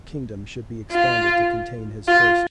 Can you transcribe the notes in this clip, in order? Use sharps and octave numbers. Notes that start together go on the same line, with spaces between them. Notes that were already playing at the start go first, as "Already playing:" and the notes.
F4
F4